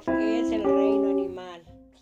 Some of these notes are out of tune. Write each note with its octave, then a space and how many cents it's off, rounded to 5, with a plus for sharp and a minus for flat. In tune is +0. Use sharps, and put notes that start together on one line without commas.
C4 +0 E4 +0
C#4 +0 G4 +0